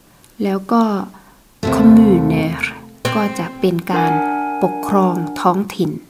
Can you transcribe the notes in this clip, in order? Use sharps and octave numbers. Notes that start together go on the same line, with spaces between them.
D#2 C3 A3
C4
D4 A#4 F#5 G#5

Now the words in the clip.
แล้วก็ kommuner ก็จะเป็นการปกครองท้องถิ่น